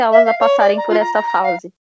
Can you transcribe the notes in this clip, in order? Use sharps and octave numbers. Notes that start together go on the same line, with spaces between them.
E5
F5
C#5
D5
A#5
F4
A#5
A#5
A#5
F5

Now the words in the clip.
elas a passarem por essa fase.